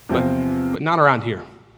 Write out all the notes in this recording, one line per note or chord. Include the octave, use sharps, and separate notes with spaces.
E2 C3 F3 C4 F4